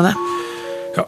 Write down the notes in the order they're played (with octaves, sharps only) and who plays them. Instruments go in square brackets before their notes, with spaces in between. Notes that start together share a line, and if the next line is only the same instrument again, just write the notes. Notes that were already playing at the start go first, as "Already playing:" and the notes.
[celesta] F4 A5 C#6
A#4
C#5
F4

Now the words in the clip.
med det? Ja,